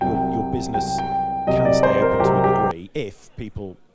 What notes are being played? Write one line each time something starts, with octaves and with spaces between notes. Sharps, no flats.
C2 C3 F#3 G5
C2 C3 F#3 G5
G5
C2 C3 F#3 D#5
D5
C5
A#4
C2 C3 F#3 G4
G4